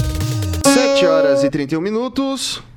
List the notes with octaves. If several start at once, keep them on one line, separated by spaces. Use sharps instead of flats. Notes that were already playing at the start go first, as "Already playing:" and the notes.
Already playing: D#4
C#4